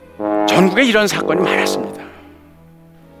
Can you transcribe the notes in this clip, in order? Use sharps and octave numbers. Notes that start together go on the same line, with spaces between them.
G#2
G1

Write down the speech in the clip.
전국에 이런 사건이 많았습니다.